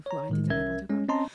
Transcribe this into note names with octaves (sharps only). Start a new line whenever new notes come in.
C#5 A#5
A2 D#3 G#3
C2 C#4 A#4 E5 G#6
G#3 C#4
C4 C#4 D#5 A5 A#5 C6